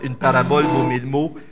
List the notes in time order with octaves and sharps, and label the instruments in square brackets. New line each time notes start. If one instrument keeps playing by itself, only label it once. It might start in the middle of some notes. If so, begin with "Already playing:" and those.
[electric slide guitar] F3 G3
[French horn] E3 [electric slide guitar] B3 F4 F#4 [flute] D#4 [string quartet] A5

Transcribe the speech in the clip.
Une parabole vaut mille mots.